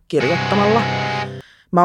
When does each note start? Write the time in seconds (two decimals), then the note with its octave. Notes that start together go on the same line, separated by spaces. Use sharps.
0.21 G2 C3 G#3 F#4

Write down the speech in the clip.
kirjoittamalla. Mä